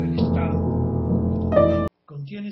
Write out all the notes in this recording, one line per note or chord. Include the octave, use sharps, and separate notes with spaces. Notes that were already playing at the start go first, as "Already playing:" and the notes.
Already playing: E2
F1
B2
F1
D#5
E3 D5